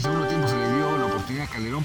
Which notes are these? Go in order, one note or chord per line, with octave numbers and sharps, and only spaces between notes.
D4 G4